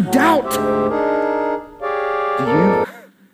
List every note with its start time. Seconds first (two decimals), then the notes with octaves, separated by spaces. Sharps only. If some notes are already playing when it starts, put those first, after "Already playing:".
0.03 A2 F#3
0.44 D2 G#2 G4 C5 E5
0.89 D4 D#4 G#4 A#4
1.82 G4 G#4 C#5 D5 F5
2.45 F2 G#2 A#3 A4 A#4 D5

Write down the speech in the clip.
doubt. Do you?